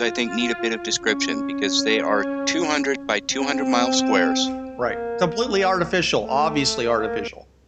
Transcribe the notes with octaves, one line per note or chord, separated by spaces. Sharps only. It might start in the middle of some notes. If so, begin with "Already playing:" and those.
Already playing: F4
C#4
C4
A#3
A3
A#3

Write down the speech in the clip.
I think, need a bit of description because they are 200 by 200 mile squares. Right. Completely artificial, obviously artificial.